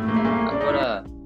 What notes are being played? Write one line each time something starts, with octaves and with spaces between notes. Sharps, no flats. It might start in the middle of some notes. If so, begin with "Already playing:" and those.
Already playing: A2 A3
A#3
A3
A#2 A#3
D4
D#4
E4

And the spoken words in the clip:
Agora,